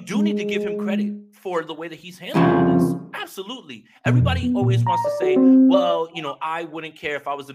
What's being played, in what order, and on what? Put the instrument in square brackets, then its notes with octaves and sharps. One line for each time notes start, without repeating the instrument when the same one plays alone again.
[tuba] G#3
[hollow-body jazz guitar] C2 F2 C#3 F3
[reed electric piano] B2
F2
B3
A#2
A#5
D5
F#4
C4
D5